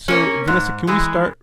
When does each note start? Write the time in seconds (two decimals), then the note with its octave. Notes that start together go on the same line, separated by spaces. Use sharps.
0.08 A#3 C#4
0.47 G#2
0.87 E3 G#3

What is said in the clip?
so, Vanessa, can we start